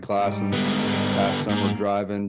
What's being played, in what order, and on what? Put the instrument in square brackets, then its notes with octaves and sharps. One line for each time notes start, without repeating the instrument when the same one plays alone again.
[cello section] G#2 G3
[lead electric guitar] D3 B3
[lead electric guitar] G#2 [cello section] A#3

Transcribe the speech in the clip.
glass in this past summer driving,